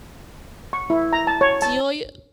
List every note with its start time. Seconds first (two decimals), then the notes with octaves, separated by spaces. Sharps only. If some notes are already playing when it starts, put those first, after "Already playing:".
0.73 C#6
0.90 E4
1.13 A#5
1.27 A5
1.41 C#5
1.62 A5